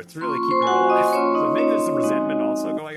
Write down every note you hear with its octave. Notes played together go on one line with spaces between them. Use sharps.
A#3 C#4 F4 C6
C#6
C6
C#6
C5 C6
G#5
F#4 F#5
D#5 D#6
C6
A#3 C#4 F4 C#5 C#6
D#4 D#5
C#4 C#5
G#3 C4 D#4 F#4 D#5